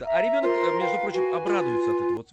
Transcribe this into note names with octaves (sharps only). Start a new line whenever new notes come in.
E5 A#5
F4 A#4 C5 C6
B4 F5 G5
F#4 B4 G#5
F4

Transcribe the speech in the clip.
Да. А ребенок, э, между прочим, обрадуется от этого. Вот